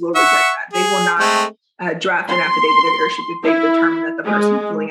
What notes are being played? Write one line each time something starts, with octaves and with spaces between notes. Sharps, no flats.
E5 F#5 C#6
G#4
G#3 A3 C4
C6
E4
G#3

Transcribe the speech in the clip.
will reject that. They will not uh, draft an affidavit of heirship if they've determined that the person filling